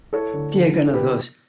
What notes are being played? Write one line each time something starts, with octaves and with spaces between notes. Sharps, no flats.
E4 A4 C#5
D3
D3
E4
A4
D3 G4 B4